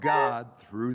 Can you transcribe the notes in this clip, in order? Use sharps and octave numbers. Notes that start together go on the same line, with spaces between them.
G#4 C#5 A5 A#5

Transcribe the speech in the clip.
God, through